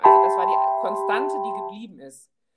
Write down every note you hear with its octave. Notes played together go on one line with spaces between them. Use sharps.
G4 E5 G5 A5 B5 C6